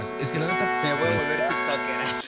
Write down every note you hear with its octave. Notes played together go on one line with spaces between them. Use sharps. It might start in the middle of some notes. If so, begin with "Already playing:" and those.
Already playing: B2 F#3 A3
B2 A3 F#4
D5
B2 A3 C#5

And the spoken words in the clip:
Es que la neta. Se me voy a volver TikToker.